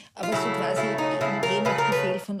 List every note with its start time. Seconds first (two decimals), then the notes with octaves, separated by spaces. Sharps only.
0.23 F4
0.32 C#3 F#3 A3 E4
0.76 C#3 F#3 A3 E4
0.98 D#4
1.21 C#3 F#3 A3 E4
1.43 A#4
1.65 C#3 F#3 A3 B4
1.78 A#4
1.92 B4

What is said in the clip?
aber so quasi je nach Befehl von